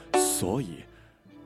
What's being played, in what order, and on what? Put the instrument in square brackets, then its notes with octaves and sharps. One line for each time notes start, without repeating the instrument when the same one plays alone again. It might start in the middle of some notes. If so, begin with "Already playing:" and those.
[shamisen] D4 F#4